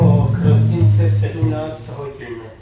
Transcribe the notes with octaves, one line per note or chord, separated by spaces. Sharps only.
A2 C3 F3
A2 D#3
G#2
A#2